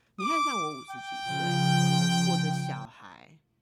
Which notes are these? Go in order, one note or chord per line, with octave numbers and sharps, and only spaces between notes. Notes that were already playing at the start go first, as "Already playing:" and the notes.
D6
G5
C#3 F3